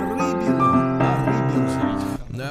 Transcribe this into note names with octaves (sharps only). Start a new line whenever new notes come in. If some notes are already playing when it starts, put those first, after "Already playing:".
Already playing: F2
F3 D#6
C3
D6
C3
C2
C2
C3
G2